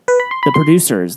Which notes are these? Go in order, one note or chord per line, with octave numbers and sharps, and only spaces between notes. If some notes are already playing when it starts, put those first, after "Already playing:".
B4
B5
C6
B5
C6